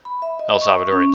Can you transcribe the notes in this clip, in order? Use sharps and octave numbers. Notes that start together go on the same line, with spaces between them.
B5
E5
D#5
C#6
C#4